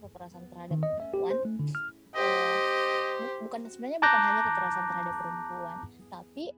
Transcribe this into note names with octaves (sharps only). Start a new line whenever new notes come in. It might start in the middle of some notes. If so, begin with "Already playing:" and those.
D#3
D#5
E5
G4
C5
A3
D3
F6
G4 C5 D#5
A5 A#5 D6 F#6 G6 A#6